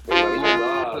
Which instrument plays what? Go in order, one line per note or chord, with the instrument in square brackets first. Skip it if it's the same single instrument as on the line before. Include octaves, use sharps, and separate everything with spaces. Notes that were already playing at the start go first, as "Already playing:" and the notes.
[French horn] F3 [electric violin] F4
[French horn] G#3 [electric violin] F4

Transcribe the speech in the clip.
Энергодар.